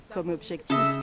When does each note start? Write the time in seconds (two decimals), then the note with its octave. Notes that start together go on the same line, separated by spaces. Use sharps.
0.70 C#3 A4 D#5 E5